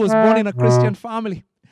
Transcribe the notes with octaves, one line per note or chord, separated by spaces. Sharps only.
A3
B2